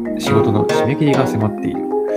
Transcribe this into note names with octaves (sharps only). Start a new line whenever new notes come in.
C#3 F3 B3
A#2 D#3
F3 F#3 B3